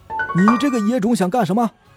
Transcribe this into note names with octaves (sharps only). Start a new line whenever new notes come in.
A5
F#6
C#6
A#6
D6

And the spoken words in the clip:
：“你这个野种想干什么？”